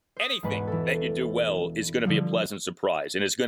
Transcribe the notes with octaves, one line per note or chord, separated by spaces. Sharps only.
C5 D#6
E1 G#2 G#3 B3 B4 C#6
E3 A4
D3 F3 G3